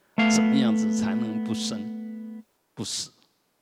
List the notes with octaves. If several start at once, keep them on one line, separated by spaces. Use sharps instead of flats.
A3 B3 F5